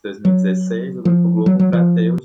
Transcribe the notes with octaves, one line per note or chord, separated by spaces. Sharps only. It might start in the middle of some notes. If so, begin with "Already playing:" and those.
F#3
F3
F#3
F#3
F3